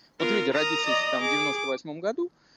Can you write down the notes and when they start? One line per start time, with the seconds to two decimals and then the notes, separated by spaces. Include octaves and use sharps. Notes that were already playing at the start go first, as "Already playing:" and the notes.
0.19 B3 F4 A#4
0.54 A#4 A#5 D#6
0.85 D5 D#5
1.21 G#4 D6